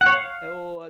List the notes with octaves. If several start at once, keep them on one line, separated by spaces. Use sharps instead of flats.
F#5
C#5
F5